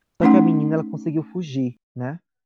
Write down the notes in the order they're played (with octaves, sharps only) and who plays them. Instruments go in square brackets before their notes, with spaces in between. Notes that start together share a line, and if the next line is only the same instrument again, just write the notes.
[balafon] A3 C#4 D#4 F#5